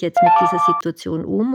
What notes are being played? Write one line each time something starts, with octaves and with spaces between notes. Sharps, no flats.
F5
A5
D6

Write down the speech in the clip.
jetzt mit dieser Situation um.